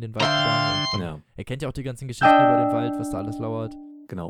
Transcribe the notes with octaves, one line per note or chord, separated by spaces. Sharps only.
D3 C5 E5 F5 G5 A#5 C6
D4 D#5 G5 E6 G6